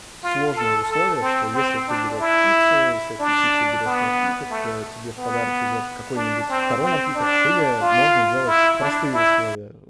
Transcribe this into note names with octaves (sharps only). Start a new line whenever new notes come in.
F4
A4
A4
C4
C4
D4
E4
D4
B3
A3
B3
D4
C4
C4
D4
F4
E4
D4
E4